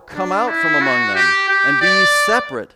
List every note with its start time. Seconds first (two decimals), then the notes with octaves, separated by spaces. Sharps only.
0.15 D4
0.48 E4
0.81 F#4
1.15 G4
1.48 G4
1.81 D5